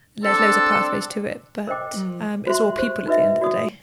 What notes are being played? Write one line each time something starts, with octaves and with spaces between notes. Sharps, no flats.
C4 D4 A4
A#4 C5 D#5 G5 D6
F#4 C5 E5 C6
G4 C5
D#4 F#4 B4 D#5 E5
F#4 D5 D#6